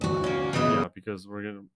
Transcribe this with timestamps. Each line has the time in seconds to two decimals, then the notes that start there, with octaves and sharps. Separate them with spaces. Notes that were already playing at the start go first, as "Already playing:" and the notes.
0.01 D2 F#4
0.24 A#3 C#4
0.53 C#3 E3 B3 D#5 E5